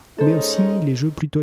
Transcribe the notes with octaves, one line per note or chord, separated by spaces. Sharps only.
G#3 C#4 D#4 A4 C5